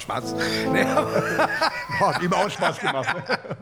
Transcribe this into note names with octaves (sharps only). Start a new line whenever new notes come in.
A2 E3 A3 B3
C4